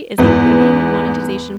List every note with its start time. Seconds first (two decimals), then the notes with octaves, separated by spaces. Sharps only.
0.18 E2 G#2 B3